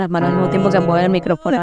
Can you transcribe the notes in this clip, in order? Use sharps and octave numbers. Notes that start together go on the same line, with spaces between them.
C#3 E3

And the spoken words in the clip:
las manos al mismo tiempo que mueve el micrófono.